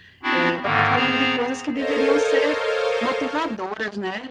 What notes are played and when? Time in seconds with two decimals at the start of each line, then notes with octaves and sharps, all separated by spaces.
0.23 B3 C4 D4 E4 F#4
0.63 G#2 D3 D#3 A#3
0.96 B3 C4 G#4 C5 A#5
1.72 A4 A#4 C5 C#5 D#5 F5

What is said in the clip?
é, ela está falando de coisas que deveriam ser motivadoras, né?